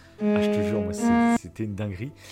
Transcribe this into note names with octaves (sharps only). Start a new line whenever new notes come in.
G#3
A#3